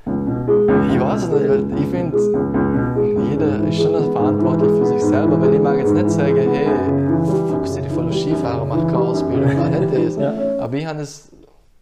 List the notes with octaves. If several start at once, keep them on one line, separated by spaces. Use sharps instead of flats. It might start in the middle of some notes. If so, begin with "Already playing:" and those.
C#2
B2
G#3
C#2
C#2
B2
G#3
C#2
C#2
B2
G#3
C#2
C#2
B2
G#3
C#2
G#2
E3
G#3
B3
G#2
E3
G#3
B3
G#2
E3
G#3
B3
G#2
E3
G#3
B3
F#2
C#3
E3
G3
F#2
C#3
E3
G3
F#2
C#3
E3
G3
F#2
C#3
E3
G3
F3
A3
C#4